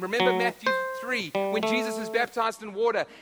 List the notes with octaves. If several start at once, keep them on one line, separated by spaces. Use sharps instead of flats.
F#3
C5
G3
A3